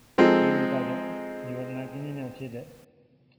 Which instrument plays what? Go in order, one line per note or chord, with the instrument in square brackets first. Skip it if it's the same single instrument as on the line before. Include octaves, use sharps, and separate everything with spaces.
[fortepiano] F3 G#3 C4 D#4 A4